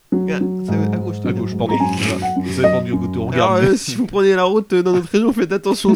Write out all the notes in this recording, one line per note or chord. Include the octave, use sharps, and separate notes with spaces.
F#3
F#3
G#2
G#2
F#3
G#2
A#5
F#2 G#5
F#3
F#5
F#2
F#3 D#5
F#2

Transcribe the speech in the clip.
ah, c'est à gauche. À gauche, pardon. Oui. Voilà. Ça dépend du côté on Alors, regarde. mais- si vous prenez la route dans notre région, faites attention.